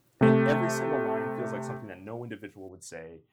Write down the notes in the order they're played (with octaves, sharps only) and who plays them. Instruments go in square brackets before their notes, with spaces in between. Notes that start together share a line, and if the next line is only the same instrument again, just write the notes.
[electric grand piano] C3 A3